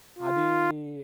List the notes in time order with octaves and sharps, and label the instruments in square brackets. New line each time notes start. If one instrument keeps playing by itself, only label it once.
[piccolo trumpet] F4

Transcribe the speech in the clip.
అది